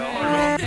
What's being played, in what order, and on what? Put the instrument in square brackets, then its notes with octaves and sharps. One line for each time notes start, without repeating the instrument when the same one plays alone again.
[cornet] D4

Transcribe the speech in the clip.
Ha det bra.